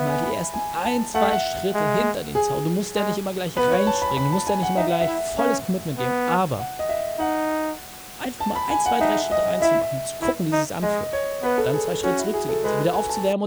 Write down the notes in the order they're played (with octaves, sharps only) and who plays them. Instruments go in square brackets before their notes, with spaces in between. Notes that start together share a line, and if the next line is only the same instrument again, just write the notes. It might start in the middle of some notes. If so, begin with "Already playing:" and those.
Already playing: [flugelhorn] B3 [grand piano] E5
[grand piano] G#5
B5
G#5
A5
[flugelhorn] A3 [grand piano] F#5
[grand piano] E5
F#5
[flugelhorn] G#3
[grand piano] G#4
[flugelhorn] G#3
[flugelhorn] B3 [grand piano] B4
[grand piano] C#5
A5
B5
B5
A5
G#5
F#5
[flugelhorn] D#4 [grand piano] E5
[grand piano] F#5
E5
[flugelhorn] E4
C#4
B3
[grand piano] F#5
D#5
E5
[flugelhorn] D#4 [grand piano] F#5
[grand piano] A5
B5
G#5
F#5
[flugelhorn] D#4 [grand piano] E5
[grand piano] D#5
[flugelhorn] E4 [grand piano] E5
[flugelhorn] E4
D#4
[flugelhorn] G#3 [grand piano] D#5
[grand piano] C#5
[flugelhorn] B3 [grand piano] B4
[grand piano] A4
G#4
[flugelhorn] C#4 [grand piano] F#4
[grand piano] E4
G#4
A4
[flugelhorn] G#3 [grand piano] B4
[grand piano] G#5
A5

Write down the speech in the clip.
mal die ersten ein, zwei Schritte hinter den Zaun. Du musst ja nicht immer gleich reinspringen, du musst ja nicht immer gleich volles Commitment geben, aber einfach mal ein, zwei, drei Schritte reinzumachen, zu gucken, wie es sich anfühlt. Dann zwei Schritte zurückzugehen, sich wieder aufzuwärmen